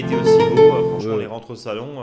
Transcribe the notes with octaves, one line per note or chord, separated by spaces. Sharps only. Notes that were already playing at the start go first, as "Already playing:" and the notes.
Already playing: D2 C3 F3
A#4
A4
A#4
A4